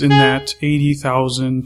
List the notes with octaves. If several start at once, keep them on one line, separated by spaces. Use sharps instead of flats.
G#4